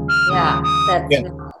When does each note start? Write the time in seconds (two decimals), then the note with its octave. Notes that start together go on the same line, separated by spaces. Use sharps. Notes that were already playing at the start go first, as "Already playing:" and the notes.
Already playing: D#2 C#3 F3 G#3
0.08 F6
0.29 D#2 C#3 F3 G#3 D#6
0.63 D#6